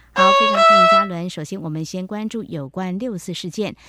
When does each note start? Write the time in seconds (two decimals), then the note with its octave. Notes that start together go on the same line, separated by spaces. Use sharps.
0.16 C#5
0.56 E5